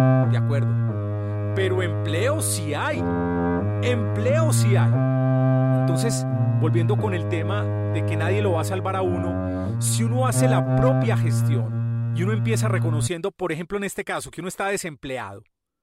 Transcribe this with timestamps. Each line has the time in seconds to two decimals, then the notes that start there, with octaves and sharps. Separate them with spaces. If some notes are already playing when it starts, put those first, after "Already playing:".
Already playing: C3
0.23 A#2
0.90 G#2
2.94 F2
3.60 G#2
4.28 A#2
4.95 C3
6.30 A#2
6.98 G#2
8.99 F#2
9.68 A#2
10.35 C3
10.68 C3
11.03 A#2
11.70 A#2